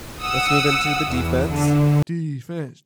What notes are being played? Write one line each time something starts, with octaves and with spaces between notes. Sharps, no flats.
F#5 D#6 E6
E2
D3